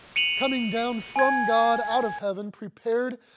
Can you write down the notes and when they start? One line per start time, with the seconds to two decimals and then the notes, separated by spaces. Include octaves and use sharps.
0.16 C#7 D#7 F7 F#7
1.16 G#5 G#6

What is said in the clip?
coming down from God out of heaven, prepared